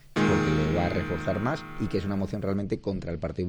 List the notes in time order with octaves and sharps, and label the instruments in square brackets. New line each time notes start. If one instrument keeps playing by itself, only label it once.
[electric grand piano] A#2 D#3 G#3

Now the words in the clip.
porque le va a reforzar más y que es una moción realmente contra el Partido